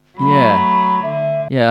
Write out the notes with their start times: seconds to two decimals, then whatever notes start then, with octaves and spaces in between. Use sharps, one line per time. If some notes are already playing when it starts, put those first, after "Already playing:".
0.18 F#3 A3 B5
1.03 D3 E5